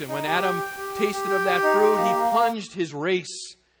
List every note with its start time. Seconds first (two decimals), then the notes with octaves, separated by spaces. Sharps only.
0.09 D#4
0.26 G4
0.43 G5
0.60 G5
0.77 G4
0.95 G4
1.12 G4
1.29 G5
1.46 G4
1.63 D#4
1.80 G4
1.98 A#3
2.15 A#3
2.32 A#3